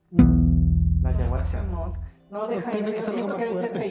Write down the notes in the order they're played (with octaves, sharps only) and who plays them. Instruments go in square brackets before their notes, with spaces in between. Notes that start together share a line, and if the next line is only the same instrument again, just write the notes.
[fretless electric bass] E1 B1 E3 B3